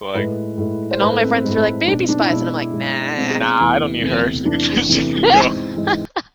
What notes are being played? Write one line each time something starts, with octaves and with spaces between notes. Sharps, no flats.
A2 G#3 B4
A2 G#3
C5
A2 G#3 B4
A4
C4
C4
A2 G#3
B2 G#3 D4
C4
D4
E4
B2 G#3 D4
B2 G#3
B2 G#3 C4
G#4
E2 C3 E3 A3 B3
E2 C3 E3 A3
E2 C3 E3 A3 D4
E2 C3 E3 A3
G#2 E3 G#3 C4
G#2 E3 G#3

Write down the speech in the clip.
Like, And all my friends were like, Baby Spice, and I'm like, nah. nah, I don't need her. She can, go.